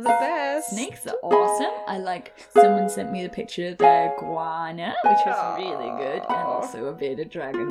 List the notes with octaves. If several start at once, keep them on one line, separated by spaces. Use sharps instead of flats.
B4 F5 A#5
G#4 D#5 G#5 B5
G#4 B4 F5
G#4 C#5 F5 G#5
B4 D#5 G#5
B4 F#5 B5
F4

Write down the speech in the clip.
the best. Snakes are awesome. I like someone sent me the picture of their iguana, which was really good, and also a bearded dragon,